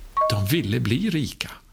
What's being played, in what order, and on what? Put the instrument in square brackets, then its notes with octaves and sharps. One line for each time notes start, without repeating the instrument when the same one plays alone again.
[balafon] D#5 C#6